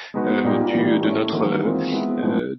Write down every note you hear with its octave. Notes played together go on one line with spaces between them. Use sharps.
G#3 B3 D#4 F#4 B4
A#2 G3 A#3 D#4 G4
A2 E3 G3 A#3
A3 C#4 E4
D#3 F#3 A#3
E3 G#3 C4 F4
G#3 B3 E4
A2 F3 G#3 C4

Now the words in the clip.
euh, du de notre euh,